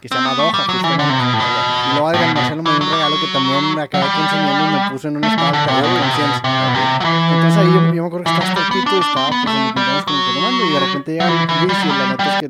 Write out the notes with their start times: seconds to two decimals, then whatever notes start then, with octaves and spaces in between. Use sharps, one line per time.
0.12 C4
0.25 B3
0.39 A3
0.54 G3
0.69 F#3
0.84 E3
0.99 D3
1.10 C3
1.20 B2
1.33 A2
1.40 B2
2.14 A2
2.20 B2
2.36 B2
2.66 E3
2.81 F#3
2.92 G3
3.03 F#3
3.94 F#3
4.02 G3
5.23 A3
5.38 E3
5.53 D3
5.68 C3
5.84 B2
6.02 C3
6.14 B2
6.44 C3
6.68 B2
6.74 C3
7.00 F#3
7.04 E3
8.26 E3
8.41 F#3
8.56 G3
8.71 B3
8.86 D4
9.01 D4
9.17 C4
9.32 B3
9.47 A3
9.77 G3
10.07 F#3
11.20 F#3
11.29 E3
11.49 E3
11.69 G3
11.82 F#3
11.89 G3
12.19 G3